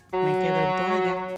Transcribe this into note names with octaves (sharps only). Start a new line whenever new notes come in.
F#3